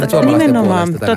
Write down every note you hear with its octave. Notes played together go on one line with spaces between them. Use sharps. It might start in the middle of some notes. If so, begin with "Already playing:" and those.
Already playing: A3
D#5
D3 D5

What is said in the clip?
nyt suomalaisten puolesta tänään.